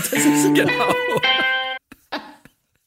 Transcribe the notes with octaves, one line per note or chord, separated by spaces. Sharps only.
D3
B4
C5 G5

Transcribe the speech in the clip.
Das ist genau.